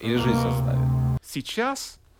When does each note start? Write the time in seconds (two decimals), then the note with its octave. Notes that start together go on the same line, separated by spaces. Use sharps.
0.15 D2 C3 A#3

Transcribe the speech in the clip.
Или жизнь э, заставит. Сейчас